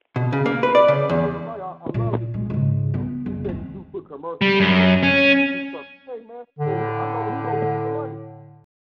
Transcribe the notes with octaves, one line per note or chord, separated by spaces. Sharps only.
B2
C#3
A#3
B4
D5
C#3
E2
A#2
G#3
G#2 C#3
B3
F#1
D#3 C4
G3
F#2
C#4
A2 D3